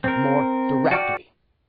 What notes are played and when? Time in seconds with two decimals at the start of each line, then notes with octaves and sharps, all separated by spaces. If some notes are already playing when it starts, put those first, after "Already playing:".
0.04 C4 A#4
0.91 F#4 D5 G5 A5 F6